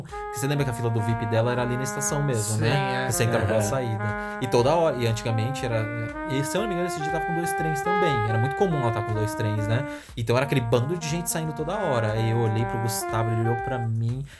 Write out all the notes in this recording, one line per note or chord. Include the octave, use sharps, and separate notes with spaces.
G#4
A#3
A#3
G#3
G3
F3
G3
G#3
G3
G#3
C4
D4
D#4
F4
G4
G4
G#4
G4
F4
D#4
D4
A#3
G#3
A#3
A#3
G#3
G3
G3
F4
G4